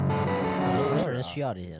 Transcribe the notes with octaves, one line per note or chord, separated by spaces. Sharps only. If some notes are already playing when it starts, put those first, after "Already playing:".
Already playing: F#2 C#3
A4
D3 F#3 C#4 B4
A4
F#4
D3 A3 G#4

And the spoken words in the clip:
嗯，可能总总有人是啊需要这些。